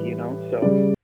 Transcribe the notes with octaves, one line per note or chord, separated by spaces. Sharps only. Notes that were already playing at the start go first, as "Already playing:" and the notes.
Already playing: A2 E3 G3 B4
C#3 G3 D5